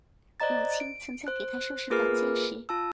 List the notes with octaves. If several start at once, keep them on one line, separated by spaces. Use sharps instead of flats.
C5 D5 D#5 A#5 A6
D7
C5 F#6
A#3 F4 G#4 A#4 B4 F6
F4 A5 E6